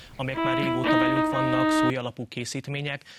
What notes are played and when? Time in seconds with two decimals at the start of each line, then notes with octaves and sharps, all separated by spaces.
0.34 E4
0.83 D#4
1.32 D#4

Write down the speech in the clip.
amelyek már régóta velünk vannak, szója alapú készítmények.